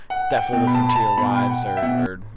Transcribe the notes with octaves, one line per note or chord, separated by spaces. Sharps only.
F#5
G5
B2 G5
B5
A5
B5
A5
B2 B5
G5
F#5
G5
E5
B2 F#5